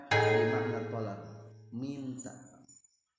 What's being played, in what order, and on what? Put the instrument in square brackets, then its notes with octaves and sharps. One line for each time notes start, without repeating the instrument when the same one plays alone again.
[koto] A2 D#4 G#4 G#5